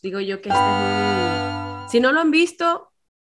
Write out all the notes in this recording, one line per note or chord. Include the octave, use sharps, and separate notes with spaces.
G2 B3 G5 B5 F6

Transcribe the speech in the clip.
Digo yo que este es un, si no lo han visto,